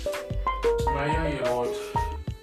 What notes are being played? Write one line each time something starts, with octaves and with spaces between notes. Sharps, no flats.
D5
C6
A#4
A#5
A#5
D5
D#5
G#4
A#5